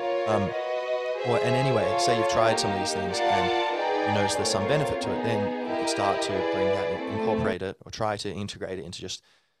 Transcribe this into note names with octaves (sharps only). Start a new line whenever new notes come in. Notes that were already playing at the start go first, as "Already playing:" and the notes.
Already playing: F4 A#4 C#5
F#4 B4 D#5
G#4 C5 E5
F4 A4 C#5
A#3 D#4 G4
F4 A#4 D5 F#5 A5
D#4 G#4 B4 D5 G5
A3 C4 F4 A#4 C#5
B3 D#4 G#4
E4 G4 A#4 D#5
E4 G#4 B4 D5
A3 C4 E4 A4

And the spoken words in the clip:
Um, or and anyway, say you've tried some of these things and you notice there's some benefit to it, then you could start to bring that in, incorporate it or try to integrate it into just